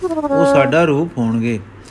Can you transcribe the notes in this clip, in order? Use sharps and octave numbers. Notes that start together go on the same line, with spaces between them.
F#4
E4
D#4
D4
C#4